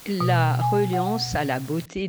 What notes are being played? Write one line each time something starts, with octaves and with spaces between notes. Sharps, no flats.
B2
G#5
F#5